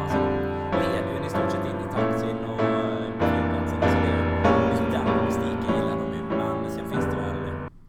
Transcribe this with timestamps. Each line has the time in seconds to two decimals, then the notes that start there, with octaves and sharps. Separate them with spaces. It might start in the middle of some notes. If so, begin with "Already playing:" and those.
Already playing: F2 D3 G3
0.10 F2 D3 G3
0.72 G1 G2 F3 C#4 E4
1.34 G1 G2 F3 C#4 E4
1.96 A#2 A3 C#4 E4
2.58 A#2 A3 C#4 E4
3.20 F1 F2 E3 A#3 D4
3.82 F1 F2 E3 A#3 D4
4.44 A#1 A2 G3 A#3 C#4
5.06 A#1 A2 G3 A#3 C#4
5.68 A2 E3 G3 C#4
6.30 A2 E3 G3 C#4
6.92 F1 E2 D3 G3